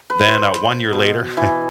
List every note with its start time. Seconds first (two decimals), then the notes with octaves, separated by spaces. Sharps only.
0.10 B4
0.28 C5
0.93 B2
1.37 E3